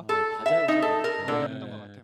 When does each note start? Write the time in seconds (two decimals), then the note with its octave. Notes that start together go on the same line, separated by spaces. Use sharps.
0.09 A4
0.46 E5
0.68 D#4
0.82 A4
1.04 A#4
1.28 D3